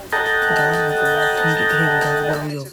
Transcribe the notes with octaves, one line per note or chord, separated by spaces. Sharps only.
A4 D#5 F#5 G5 A5 A#5